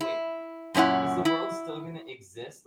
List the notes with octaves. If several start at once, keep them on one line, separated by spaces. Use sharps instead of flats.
E4
F#2 A#2 C#4 E4 F#5
E4